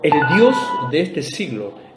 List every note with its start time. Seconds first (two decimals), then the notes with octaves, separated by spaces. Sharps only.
0.12 A5
0.22 F#6
0.32 B5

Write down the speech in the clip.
El Dios de este siglo